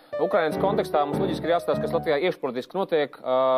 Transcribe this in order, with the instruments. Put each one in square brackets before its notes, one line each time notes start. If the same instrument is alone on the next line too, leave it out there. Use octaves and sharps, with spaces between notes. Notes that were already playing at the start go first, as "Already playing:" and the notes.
[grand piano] D5
D#5
D#2 D3 F#3 G4
G4
F#4
G4
D2 C3 D#3 F#3 A4
D#5
D2 D3 A3 D#5
F#5